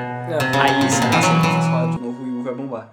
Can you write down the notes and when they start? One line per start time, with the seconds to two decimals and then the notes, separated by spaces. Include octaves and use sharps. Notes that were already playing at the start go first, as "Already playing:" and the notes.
Already playing: B2
0.40 C3
0.53 C#3
0.68 C3
0.81 C3
0.92 A#2
1.02 B2
1.12 E3
1.23 F#3
1.43 E3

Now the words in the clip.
É. Aí, sei lá, se ele cortar o salário de novo, o Wii U vai bombar.